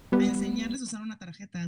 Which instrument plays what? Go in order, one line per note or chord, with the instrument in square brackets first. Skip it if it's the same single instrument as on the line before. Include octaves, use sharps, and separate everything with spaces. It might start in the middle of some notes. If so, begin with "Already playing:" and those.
[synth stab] G3 B3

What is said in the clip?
a enseñarles a usar una tarjeta.